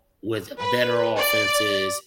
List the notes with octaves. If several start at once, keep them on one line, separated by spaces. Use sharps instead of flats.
B4
D5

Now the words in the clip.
with better offenses.